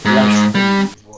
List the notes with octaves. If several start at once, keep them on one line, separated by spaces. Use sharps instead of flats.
G#2
G3